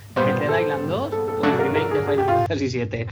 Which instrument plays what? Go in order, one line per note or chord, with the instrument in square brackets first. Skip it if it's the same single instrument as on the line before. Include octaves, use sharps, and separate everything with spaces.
[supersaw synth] A#2 G3 B3 [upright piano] C5
[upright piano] A4
A4
A4
[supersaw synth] C#3 F#3 A3 D4 F#4 [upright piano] A4
[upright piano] A#4
A#4
G#4
G#4
G4
F4